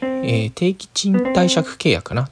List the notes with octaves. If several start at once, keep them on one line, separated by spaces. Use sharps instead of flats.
C4
B3
C4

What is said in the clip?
えー、定期賃貸借契約かな？